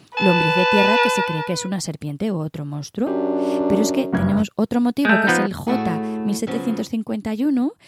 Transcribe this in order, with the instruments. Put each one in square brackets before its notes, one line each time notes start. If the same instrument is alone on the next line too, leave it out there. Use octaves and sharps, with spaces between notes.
[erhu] B4 [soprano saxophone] A5
[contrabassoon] F#2 [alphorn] D4 [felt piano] G4
[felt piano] F#1 G2 G#6
[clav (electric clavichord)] G#3 A3 [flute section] G6
[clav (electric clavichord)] F3 B3 D#4
[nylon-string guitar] A2 A3 F#4 G#4
C#3 F3 F#3 B3 C#4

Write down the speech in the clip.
lombriz de tierra que se cree que es una serpiente o otro monstruo. Pero es que tenemos otro motivo que es el J 1751